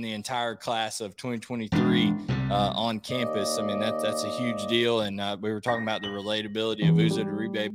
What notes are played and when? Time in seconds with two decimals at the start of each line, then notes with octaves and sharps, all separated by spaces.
1.72 E1 A1 G#3 D4
2.28 C2 C3 E3 G3
3.09 D#2 D5 D#5
5.68 A#6
6.03 F#7
6.82 E2
7.11 G3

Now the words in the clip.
the entire class of 2023 uh, on campus, I mean that's that's a huge deal. And uh, we were talking about the relatability of Uzo-Diribe